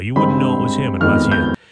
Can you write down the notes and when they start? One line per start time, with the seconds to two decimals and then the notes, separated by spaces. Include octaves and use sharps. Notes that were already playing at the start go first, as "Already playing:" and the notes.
0.16 G2 D#3 G#3 C4 D#4 B5
1.00 F2 D#3 G#3 B3 F6
1.32 G6